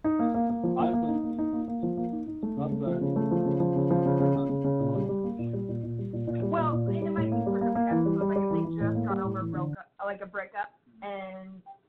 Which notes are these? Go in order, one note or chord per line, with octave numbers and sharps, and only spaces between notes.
D#4
A#3
A#3
A#3
F3
A#3
A#3
D#4
A#3
D#4
A#3
A#3
F3
A#3
D#4
D#4
A3
C#3
A3
F3
C#3
A3
F3
C#3
F3
C#3
F3
C#3
C#3
C#3
C#3
C#3
A#2
G3
G3
A#3
A#2
G3
A#2
A#2
G3
A#2
A#2
G3
A#2
A#2
G3
G3
A2
A#3
G3
A#3
A#3
E3
G3
G3
G3
E3
E3
A2
A#3
G3
A2
E3
D3